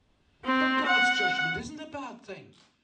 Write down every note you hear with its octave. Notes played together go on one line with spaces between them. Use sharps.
C4
F#5